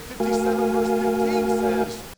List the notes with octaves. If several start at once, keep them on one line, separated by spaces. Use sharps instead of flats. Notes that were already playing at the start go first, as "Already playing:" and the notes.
A3 F#4 A#4 F5 G#5